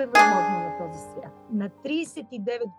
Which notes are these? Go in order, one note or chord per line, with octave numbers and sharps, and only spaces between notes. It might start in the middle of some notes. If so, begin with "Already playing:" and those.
D4 G#4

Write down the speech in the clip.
е възможно на този свят. На 39